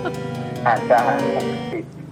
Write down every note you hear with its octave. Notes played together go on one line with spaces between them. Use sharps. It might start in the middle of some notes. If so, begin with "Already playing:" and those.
Already playing: G3 B3
A#3
B2
B2
C#3 A#3
C#3 B3
G3 A#3
A#3 B3